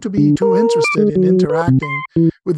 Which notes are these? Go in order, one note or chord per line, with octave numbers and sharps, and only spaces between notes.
D3
A#4
D6
G#3
F#3
B4
C3
C6
E3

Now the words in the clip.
to be too interested in interacting with